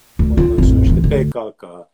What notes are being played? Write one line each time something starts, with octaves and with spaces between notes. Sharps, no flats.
D2
F4
A1 F2
D2 E3
D2